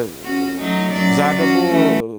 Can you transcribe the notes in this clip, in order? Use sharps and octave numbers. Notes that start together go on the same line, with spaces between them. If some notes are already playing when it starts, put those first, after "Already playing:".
C#4 F#4
F#3 A3 D#4
F#2 F#3 D5
C#4 F#4
E3 A3 C#4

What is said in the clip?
Za dobu